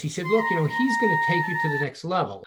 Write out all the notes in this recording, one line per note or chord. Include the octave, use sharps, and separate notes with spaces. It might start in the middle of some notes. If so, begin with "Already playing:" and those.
C6
A#5
A#5
A#5
A5
A#5
A5